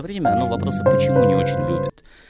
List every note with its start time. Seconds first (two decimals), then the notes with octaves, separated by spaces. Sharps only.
0.24 F#2 F5
0.55 G1
0.85 C#3 C5
1.16 C#3 B4